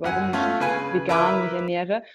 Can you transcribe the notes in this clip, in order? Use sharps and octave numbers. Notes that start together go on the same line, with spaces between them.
F#2 F#5 G#5
A3 C#4 F4
C#3 B4 G#5
E4 A#4 B4 E5 D6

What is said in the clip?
warum ich vegan mich ernähre.